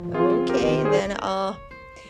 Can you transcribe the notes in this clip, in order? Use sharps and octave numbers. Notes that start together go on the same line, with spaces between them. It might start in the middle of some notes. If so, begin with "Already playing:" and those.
Already playing: F3
C4 F4 G#4
C4
G4 A#4
D#3
G#4 C5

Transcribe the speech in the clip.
Okay, then, uh,